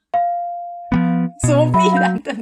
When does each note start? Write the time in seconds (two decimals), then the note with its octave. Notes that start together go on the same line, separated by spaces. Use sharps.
0.14 F5
0.92 F3 G3 B3
1.44 B2
1.74 F#3 E5 B5
1.93 F5 G6